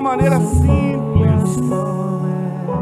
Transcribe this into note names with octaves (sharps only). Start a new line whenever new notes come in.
E3
E2 C#3 B3
F#3
F#2 C#3 E3
F#3
B3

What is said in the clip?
maneira simples,